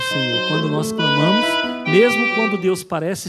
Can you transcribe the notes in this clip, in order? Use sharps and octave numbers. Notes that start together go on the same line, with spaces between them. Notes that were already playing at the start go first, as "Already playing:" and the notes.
Already playing: C5 C6
D#4
F#3
A3
A3
D#4 B4 B5
D#4
E4
B3
B3 G4 G5
B4
F#3
F#3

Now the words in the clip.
Senhor. Quando nós clamamos, mesmo quando Deus parece